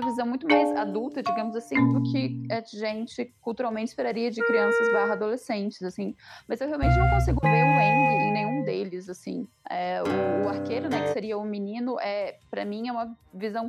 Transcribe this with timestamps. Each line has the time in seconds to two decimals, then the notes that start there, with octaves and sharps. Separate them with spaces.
0.02 A#5
0.50 D4 G#4 D5 F5 G#5 A5
1.26 F5 C#6
1.75 B2 A#3 C#4
4.40 A#4
6.82 C2 B2 F5
7.43 D#3 C5 G#5 B6
10.05 G2 C3
10.91 D3 D#4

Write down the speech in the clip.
visão muito mais adulta, digamos assim, do que a gente culturalmente esperaria de crianças barra adolescentes, assim. Mas eu realmente não consigo ver o Eng em nenhum deles, assim. É, o, o arqueiro, né, que seria o menino, é para mim é uma visão